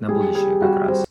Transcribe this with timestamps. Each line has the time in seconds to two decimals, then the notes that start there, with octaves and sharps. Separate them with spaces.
0.09 G3 G#4
0.35 G3 G#4
0.61 G3 F#4
0.88 G3 C5